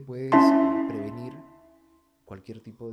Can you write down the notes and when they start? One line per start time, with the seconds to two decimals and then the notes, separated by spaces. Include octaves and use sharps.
0.32 C#4 E4 E5 A5 C6